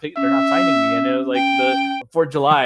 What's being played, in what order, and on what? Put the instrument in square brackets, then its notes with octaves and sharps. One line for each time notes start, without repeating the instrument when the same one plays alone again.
[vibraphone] C#4 [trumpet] E5
[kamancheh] G5